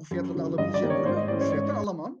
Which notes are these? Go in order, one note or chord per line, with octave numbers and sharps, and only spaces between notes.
F#2
D3 F#3
G2 D#5
D5
D#3 G3 A#3
C#5
G#2 C5
D#5
E3 A3 C#4 D5
C#5
G#2 C#5